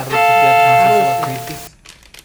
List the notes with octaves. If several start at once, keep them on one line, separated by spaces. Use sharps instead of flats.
A4 F5